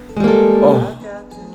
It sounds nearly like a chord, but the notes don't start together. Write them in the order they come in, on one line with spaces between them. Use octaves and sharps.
G#3 G3 A#3 A4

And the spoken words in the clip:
哦，